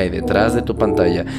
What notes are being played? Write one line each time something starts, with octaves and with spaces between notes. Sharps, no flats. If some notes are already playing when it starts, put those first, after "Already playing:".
D#3 A#3 B3
D#4 F4 F#4 G#4 A4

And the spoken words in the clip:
hay detrás de tu pantalla